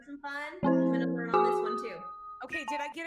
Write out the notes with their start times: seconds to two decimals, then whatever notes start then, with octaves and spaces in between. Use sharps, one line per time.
0.63 F3 C4 E4 C5
1.34 F#4 G#4 G#5 D6 D#6
1.66 D#6
2.52 A#6 D#7
2.68 A5